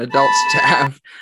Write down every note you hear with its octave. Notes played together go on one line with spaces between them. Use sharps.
A5 B5
A5 B5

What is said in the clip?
adult to have.